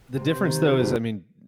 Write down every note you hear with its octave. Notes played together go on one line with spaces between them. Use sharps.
C3
C4
D#3
F4
F#1